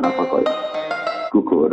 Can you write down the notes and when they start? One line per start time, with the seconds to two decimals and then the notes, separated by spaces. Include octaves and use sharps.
0.04 C4
0.46 D#5
0.74 D#3
0.91 F5
1.07 E5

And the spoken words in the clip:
nafkah. gugur.